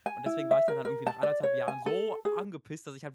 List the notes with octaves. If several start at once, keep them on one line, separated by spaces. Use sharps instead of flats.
G#5
E4
E5
A#4
A#4
A5
D5
C#5
G#5
A4
G#4